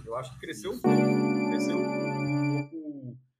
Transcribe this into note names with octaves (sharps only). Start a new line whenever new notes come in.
C#3 G#3 A#3 D4 F#4 D7